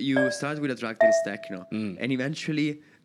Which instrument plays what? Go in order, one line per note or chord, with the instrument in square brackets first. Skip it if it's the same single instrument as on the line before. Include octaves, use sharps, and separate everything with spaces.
[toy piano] D5
E5